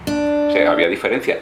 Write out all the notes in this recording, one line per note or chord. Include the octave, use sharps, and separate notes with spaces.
D4